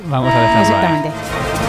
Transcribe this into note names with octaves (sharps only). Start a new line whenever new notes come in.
E4 A#5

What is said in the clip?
Vamos a dejarlo ahí. Exactamente.